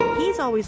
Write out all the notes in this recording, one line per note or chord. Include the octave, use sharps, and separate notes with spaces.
A#4